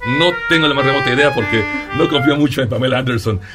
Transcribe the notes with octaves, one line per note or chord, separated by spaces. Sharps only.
B4
A#4
G4
G#5
D4
G4
F5